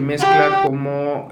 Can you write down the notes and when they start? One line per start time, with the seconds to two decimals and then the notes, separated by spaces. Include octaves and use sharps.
0.19 G4